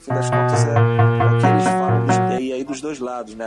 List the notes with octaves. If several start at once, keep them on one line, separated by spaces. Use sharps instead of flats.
B2
B2
A#2
A#2
A#2
A#2
F#3
F#3
A#2
F#3